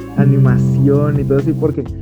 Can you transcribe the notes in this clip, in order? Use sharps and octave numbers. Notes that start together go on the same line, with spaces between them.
C3 G3